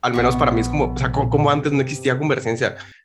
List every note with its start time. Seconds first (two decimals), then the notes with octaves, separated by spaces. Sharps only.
0.13 A#1 B3 C#6
1.47 G2 C3